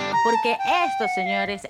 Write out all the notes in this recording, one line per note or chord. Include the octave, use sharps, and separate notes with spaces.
A#5
A5
G5
G5
F#5
F5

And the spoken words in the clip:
Porque esto, señores,